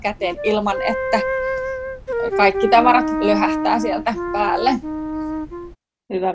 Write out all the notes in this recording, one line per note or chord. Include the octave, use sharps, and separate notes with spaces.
F4
D5
C5
C5
A#4
G4
G4
D#4
F4
D#4
F4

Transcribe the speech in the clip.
käteen ilman, että kaikki tavarat lyhähtää sieltä päälle. Hyvä